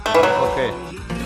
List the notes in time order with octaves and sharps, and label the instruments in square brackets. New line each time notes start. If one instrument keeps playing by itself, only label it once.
[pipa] A3
E3
F#3